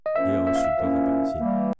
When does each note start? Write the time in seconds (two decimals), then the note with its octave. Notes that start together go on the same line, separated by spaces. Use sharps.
0.06 D#5
0.15 A#2 F3 A#3 C#4 E5
0.47 E5
0.55 F5
0.64 E5
0.78 A#2 F3 A#3 C#4 E4
1.39 E3 G3 A#3